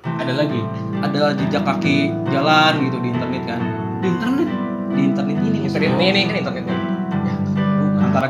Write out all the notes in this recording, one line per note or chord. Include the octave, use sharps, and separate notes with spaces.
C3 E3 A3 C4 G4
A2 G3 C4
G3 D4 G4
F#2 E3 B3 D4 G4
A2 E3 B3
C3 F#3 B3 F#4 C5
B2 A3 C4
F#2 E3 B3 E4 A4
A2 F#3 B3 F#4 A4
F#3 B3 F#4 C5
G3 C4 E4 B4 D5
D3 G3 B3 E4
G2 E3 B3
E2 B2 F#3 A3
E3 G3 B3
F#3 C4 E4 G4 B4
G2 D3 G3
G3 D4 G4 B4 D5
F#3 A3